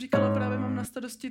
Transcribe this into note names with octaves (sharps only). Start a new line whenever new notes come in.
G#2 C#5